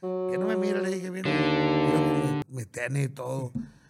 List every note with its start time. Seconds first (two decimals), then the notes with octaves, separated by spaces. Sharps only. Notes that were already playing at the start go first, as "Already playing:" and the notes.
0.03 F#3
1.25 D#2 D3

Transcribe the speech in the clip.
Que no me mira, le dije bien, iba con mi- mis tenis y todo.